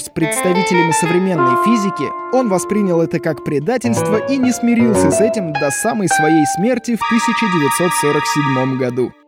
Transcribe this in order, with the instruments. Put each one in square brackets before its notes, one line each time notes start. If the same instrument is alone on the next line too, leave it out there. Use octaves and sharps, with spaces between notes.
[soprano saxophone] A3
C4
A4
A#4
A5
G#4
[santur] F4 E5
[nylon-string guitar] A#2
E3
C#5
F5
B2
F#2
E5
[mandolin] G#5
G5
[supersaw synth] A#5 D6 D#6 G#6 B6